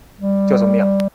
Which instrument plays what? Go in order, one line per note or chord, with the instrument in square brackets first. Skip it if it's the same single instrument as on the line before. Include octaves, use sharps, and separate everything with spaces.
[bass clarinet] G3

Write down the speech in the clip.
叫做妙。